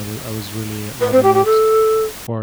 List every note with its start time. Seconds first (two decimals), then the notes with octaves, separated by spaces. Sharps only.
1.00 B4
1.11 C4
1.23 G4
1.34 G4
1.45 A4